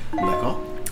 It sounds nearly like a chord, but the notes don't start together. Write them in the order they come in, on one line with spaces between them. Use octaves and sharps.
D#4 F5 F#4 B4 D#5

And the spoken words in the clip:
D'accord.